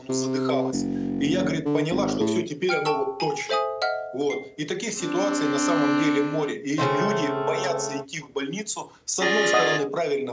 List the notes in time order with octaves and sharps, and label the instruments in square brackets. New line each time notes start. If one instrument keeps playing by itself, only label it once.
[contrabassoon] C3
F#1
D3
G#1
A2
[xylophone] G5 F6 C#7 D7
G5 A5 C#6 E6
G#5
A4 C5 E5 G#5 D#6
D#5 E5 F#5 F6
C7
[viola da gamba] C4 D4
[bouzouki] C#3 E3 A3 C4
[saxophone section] C#4 G#4 [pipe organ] F4 D5 A#6
[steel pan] D#5 F#5 D#6